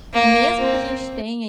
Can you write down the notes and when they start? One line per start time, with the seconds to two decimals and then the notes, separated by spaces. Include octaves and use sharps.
0.13 A#3
0.58 C4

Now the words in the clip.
mesmo que a gente tenha,